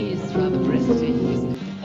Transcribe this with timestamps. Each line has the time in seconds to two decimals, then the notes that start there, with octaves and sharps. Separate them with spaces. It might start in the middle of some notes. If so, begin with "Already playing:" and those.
Already playing: G#2 C3 C4
0.09 D#3 G3
0.34 C#2 F#3 F#4
0.52 C3 C4
0.61 C#3 E3 G3
0.70 B3
0.88 E2 A#3
1.07 B3
1.15 B2 F#3
1.24 C3 C4